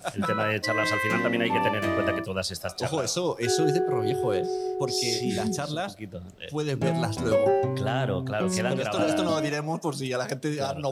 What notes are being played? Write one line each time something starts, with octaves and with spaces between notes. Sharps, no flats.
B4 E6
D#4 C5 B6
A#2 F#3 C4 D4
G2 D5 A5
F#2 G3 E4 D#5
F#4 G#4 F#5
E3
E2
C#5
G4
C3
F#3
D#4
D#4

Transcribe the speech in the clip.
El tema de charlas, al final también hay que tener en cuenta que todas estas charlas. Ojo, eso, eso es de perro viejo, ¿eh? Porque las charlas puedes verlas luego. Claro, claro, quedan pero esto, esto, no lo diremos por si a la gente no